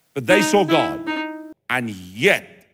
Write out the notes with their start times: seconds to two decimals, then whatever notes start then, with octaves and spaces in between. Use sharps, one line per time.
0.30 D#4
0.69 E4
1.07 D#4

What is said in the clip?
But they saw God, and yet